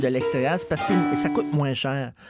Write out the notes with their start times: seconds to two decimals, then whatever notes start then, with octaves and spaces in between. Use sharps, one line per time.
0.21 E4 A#4
0.77 F4 G4 D#5
0.88 D3 E4 F#4